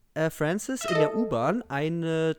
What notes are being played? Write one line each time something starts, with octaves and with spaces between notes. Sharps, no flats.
E5
D#5
A4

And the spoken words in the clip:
äh, Frances in der U-Bahn eine